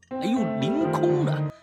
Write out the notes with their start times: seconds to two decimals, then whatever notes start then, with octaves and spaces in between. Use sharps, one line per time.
0.11 C4
0.36 A3
0.61 G3
0.81 F3
0.85 D#3
1.09 D3
1.26 D#3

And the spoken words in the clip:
哎呦，凌空的，